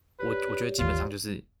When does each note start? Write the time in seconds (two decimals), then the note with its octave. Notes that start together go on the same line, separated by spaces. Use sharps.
0.19 G4 B4 C#5 D5
0.79 G1 D#2 E3 F4